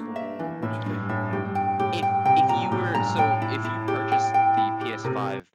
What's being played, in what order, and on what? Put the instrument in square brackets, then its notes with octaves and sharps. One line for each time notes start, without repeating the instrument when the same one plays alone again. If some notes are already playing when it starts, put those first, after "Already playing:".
Already playing: [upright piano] A3 A#3 [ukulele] D4
[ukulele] E5
[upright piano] E3 [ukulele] D4
[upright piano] A2 [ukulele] E5
[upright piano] G2 [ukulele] D4
[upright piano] A2 [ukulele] E5
[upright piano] G2 [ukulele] G4
[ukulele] G5
[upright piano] A2 [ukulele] G4
[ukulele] G5
[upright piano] C3 [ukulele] G5
[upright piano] A#2 [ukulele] A#5
[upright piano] A2 [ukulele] G4
[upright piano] G2 [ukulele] A#5
[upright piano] A2 [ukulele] G5
[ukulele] E4
E4
G4
G5
G5
E4
G4
[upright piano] C3 [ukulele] A#4